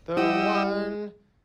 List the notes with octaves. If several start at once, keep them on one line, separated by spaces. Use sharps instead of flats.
G3 E4 G4 D#5 F#5 E6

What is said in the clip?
The one